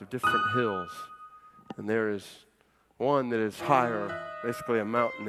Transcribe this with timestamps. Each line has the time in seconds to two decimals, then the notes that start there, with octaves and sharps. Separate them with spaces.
0.23 D#6 F#6
3.60 E3 F4 D#5
4.09 D#5 E5 F#6
4.96 C5 C6